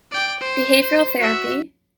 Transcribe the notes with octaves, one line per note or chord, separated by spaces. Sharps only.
D5 G5
C5
C5
F#4 E5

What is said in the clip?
Behavioral therapy,